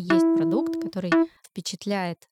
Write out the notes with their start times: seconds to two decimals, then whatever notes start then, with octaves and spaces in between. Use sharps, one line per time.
0.10 E4
1.12 E4